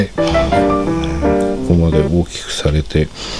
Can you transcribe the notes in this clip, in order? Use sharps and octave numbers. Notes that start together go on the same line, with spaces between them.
E3 D5
E5
G3 A#3 D4 F5
D6
E3
G3 A#3 D4
C3
G3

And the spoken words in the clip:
なるほどね。こまで大きくされて、